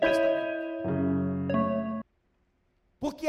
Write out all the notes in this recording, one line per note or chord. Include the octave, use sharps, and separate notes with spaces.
E4 C#5 D#5 E5 G6 D#7
F#2 C#3
A3 C#5